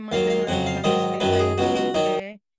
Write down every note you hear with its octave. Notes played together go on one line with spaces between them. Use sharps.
D#2 D#3 F#3 F5
F5
F2 C#3 F#3 F#5
F5
G#2 D#3 F#3 D#5
F#2 D#3 F#3 B4
F#4
G#4
C#2 B2 F#3 F#4
F#4
D#3 F#3 D#4